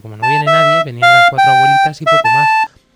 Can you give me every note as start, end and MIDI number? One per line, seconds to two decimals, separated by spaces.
0.23 0.41 81
0.47 0.81 76
1.02 1.28 77
1.38 1.86 79
2.07 2.20 76
2.25 2.63 81